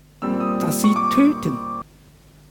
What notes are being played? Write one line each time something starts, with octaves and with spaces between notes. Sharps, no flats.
A#2 G3 C4 E6
D#6
C#6
D6